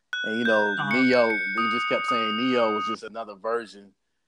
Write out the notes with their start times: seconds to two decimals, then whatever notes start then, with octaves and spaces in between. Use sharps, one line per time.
0.13 F#6
0.45 G6
0.91 C#7
1.30 C#7
1.58 D#6
2.08 D#6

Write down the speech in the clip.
and you know Uh-huh. Neo they just kept saying Neo was just another version